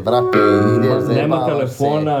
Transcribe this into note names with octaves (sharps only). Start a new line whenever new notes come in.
F#4
G#2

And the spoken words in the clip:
brate, ideš, Ma, nema telefona,